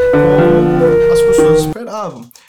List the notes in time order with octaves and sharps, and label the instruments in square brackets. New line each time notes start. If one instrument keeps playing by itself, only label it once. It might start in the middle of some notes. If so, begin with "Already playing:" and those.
Already playing: [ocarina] B4
[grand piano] D3
F3
[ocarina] B4
A#4
[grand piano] D#3